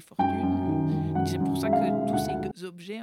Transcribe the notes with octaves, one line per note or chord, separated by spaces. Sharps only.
F#2 G5
F#2
D#3
F#2
F#2 F#5
F#2
G#3 E5
F5
E5
G#3
D2 F#5
F#5